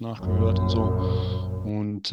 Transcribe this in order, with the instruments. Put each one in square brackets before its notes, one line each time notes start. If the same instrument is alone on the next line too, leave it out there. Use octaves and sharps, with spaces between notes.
[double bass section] A#1 F#2 A#2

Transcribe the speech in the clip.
nachgehört und so. Und